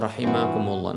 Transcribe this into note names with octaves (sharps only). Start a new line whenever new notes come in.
G2 A#2 E3 C4 F#4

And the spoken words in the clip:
rahimakumullah.